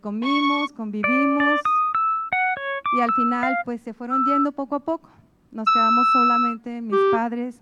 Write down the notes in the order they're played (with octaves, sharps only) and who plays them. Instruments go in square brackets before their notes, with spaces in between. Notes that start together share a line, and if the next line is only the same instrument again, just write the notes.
[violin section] C#6
[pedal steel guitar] D5
D5
D#6
E6
F#5
C#5
D6
E6
F5
[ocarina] E6
[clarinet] E6
G4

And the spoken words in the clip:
comimos, convivimos y al final pues se fueron yendo poco a poco. Nos quedamos solamente mis padres,